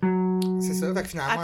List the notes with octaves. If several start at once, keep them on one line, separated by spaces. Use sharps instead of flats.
F#3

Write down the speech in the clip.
c'est ça. Fait que À finalement...